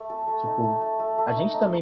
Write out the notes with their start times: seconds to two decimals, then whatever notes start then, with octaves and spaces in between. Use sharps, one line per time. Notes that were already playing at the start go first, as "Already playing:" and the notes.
Already playing: A3
0.10 A4
0.28 A3
0.46 D#4
0.64 A3
0.81 A3
1.00 A3
1.18 A3
1.36 D#4
1.53 D#4